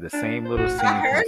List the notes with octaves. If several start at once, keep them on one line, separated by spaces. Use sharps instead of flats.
D4
C5
A2 F#4
F#5 G5
A#4